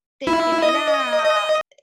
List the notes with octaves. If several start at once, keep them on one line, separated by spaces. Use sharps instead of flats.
E4
D#5
D#5